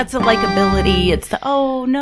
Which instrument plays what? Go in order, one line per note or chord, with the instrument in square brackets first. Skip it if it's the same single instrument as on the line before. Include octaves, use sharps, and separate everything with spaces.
[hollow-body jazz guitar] G2 C6 [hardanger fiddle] G4 D6
[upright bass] C#2